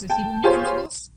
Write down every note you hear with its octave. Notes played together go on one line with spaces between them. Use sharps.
G5 A5
F4 G4 G#4 C5 C#5